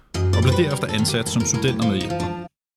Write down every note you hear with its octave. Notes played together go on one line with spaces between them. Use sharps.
F#2 D#5
D5
G3 C5
B4
F#2 A#4
A4
D#3
G4
A2 A4
A#4
A2 A#4
G4
F3 F4
D#4
F3
D4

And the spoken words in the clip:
og blev derefter ansat som studentermedhjælper.